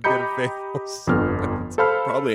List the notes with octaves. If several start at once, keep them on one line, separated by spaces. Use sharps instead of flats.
G4 D#5 A#5 B5 G6 C#7
G1 F2 D3 B3 F6
A4 C5 F5 B5 F6